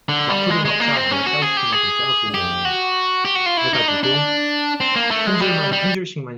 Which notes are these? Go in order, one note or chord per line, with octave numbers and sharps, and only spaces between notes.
D3
G3
G#3
G#3
A#3
C4
C#4
F#4
G#4
G4
G#4
G4
F#4
G4
F#4
F4
E4
D#4
D4
D4
C4
A#3
A3
G#3
G3
G3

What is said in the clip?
막 코드를 막 짜. 내가 짜고 싶은 만큼 짜고 네. 뭐 해가지고 한 줄만 한 줄씩만